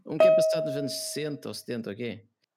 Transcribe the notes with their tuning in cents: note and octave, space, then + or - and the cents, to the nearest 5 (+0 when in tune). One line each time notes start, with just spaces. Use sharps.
D#5 +35